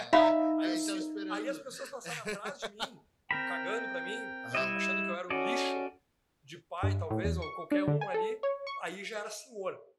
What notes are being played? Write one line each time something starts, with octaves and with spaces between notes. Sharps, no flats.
D#4 E5 F5 B5
C4 A#4 G5 B5
G3 E4 D#5
C#4 F#4 A4 D5 D#5
G2
A2
E2
C#6
D4
D3
G#5
A4
C#5
C#6